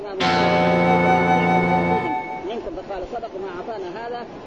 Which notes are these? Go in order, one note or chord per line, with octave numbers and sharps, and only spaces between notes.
F2 A#2 D3 B3 F#5 A5